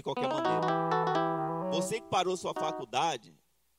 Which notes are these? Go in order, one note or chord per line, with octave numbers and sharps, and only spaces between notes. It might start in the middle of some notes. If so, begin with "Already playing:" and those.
B3
C4
D#4
E4
E3 D#4 F#4
F#4
E4 G4
F#4 A4
F#4
D#3
E3 E4 G4
D#3
E3
F#3
D#4 F#4